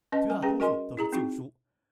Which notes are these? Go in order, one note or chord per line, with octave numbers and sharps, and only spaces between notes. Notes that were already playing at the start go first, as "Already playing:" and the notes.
C#4 B4 D#5 A5
G3 G#5
C#4 G#4 B4 G5 A#5
F#4 A#4 D#5 G#5 C6
E4 G#4 A#5
C4 D#4 F#4